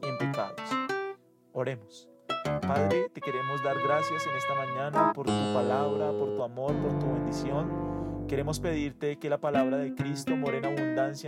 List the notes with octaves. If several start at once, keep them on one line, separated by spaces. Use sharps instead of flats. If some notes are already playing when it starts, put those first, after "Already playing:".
D5
C#3
D5
A3
C4
G4
E5
D2
F#2
G2
B4
C#5
G#3 D#4 E4
G#2
G1 D3 E3 F3
C4
C#3
C4
A#3
E4
D#4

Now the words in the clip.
y en pecados. Oremos. Padre, te queremos dar gracias en esta mañana por tu palabra, por tu amor, por tu bendición. Queremos pedirte que la palabra de Cristo more en abundancia